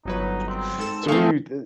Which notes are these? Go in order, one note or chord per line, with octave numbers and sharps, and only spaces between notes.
G1 F#3 D#4 B4
C4
G#2 A4 E7
A3 C4 G#4 F5 C6 C#6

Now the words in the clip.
So we use,